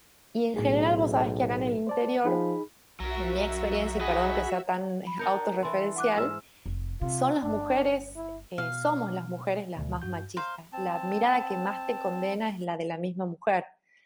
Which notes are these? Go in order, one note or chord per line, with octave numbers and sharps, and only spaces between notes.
B1 A2 G#4
C5 D5 A5
F3 D#4 G#4 B5
B1 F#3 F#4 A#4 E5
F#3 D#4 G#4 D#5 F#5 B5
B5
D4 D#4 A#4 G6 C#7
E3 A4 C6
F#5 D6 F#6
G#2 E6 F6 E7
F1
C3 F4
G1 D4
E4
B2 F5
D2 B2
G2 F#4 G6
C5 F5 A#5
C4 A5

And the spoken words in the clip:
en general, vos sabés que acá en el interior, en mi experiencia, y perdón que sea tan autorreferencial, son las mujeres, eh, somos las mujeres las más machistas. La mirada que más te condena es la de la misma mujer.